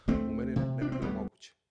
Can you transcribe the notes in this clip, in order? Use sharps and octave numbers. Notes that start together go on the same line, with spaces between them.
D2 A3 C4
C3
D4
C4
D2 G3 B3